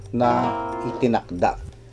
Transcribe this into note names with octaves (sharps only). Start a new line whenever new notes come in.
E4
F#3
C4
A#3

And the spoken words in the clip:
na itinakda.